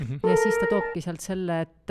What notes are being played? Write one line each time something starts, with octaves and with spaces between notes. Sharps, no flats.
A4 A#4
A5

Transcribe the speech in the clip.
-hmm. ja siis ta toobki sealt selle, et,